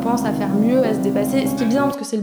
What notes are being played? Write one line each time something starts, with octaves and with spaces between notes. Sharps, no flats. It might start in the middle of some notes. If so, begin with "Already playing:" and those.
Already playing: C#2 C3 D#3 G3
D#3
G3
C3
C#2
C#4
B2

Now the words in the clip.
pense à faire mieux, à se dépasser, ce qui est bien parce que c'est le